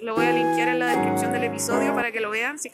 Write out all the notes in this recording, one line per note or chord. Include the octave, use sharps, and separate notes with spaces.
E3 B3 F#4 G#5
G#5
G#2 D#3 F#3 C#4 G#4 F#5
G#3 C#4 F#4 A#4 E5 G#5